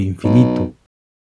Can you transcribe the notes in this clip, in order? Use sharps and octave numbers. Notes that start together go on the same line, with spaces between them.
B1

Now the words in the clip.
infinito.